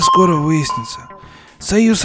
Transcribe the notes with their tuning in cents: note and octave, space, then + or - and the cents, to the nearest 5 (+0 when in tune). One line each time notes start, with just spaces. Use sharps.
C6 +15
C6 -45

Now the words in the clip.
скоро выяснится. Союз